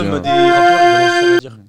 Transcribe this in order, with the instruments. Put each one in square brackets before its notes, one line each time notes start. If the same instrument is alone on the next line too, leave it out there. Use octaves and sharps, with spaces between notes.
[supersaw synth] F4 G6 [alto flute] F5